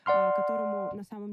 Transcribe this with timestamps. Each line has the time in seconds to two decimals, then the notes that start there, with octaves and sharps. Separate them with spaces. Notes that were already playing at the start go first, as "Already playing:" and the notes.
0.06 D5 F#5 C6 F6